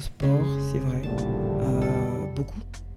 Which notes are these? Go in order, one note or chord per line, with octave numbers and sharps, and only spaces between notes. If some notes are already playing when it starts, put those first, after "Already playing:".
C#3 G#3 C6
A#1 A2 D3 G3 A5
A4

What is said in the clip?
sport, c'est vrai, euh, beaucoup.